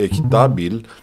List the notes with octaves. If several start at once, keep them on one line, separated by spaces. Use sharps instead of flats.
G2
D#3
B2
C3